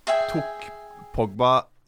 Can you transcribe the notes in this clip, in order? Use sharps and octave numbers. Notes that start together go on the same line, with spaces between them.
G#4 E5 G5 G#5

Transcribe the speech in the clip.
tok Pogba